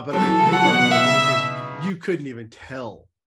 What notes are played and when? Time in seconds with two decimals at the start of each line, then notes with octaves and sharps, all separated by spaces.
0.13 F#3 A4
0.25 E3
0.39 C#3
0.52 F#3 F#5
0.65 B2
0.78 B2
0.91 B2 E5
1.04 C#3